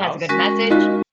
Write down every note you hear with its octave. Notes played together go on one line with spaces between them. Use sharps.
G#3 C#4 F#4 A#4
G#3 C#4 D#4 F4 F#4 A#4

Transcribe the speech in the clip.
I think it has a good message.